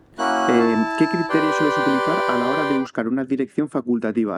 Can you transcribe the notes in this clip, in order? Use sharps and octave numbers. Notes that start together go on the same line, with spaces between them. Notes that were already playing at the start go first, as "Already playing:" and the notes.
A#3 C#4 E4 F#4 F#6
E4 A5
G4 B4 D5 G5 C6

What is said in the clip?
eh, ¿Qué criterios sueles utilizar a la hora de buscar una dirección facultativa?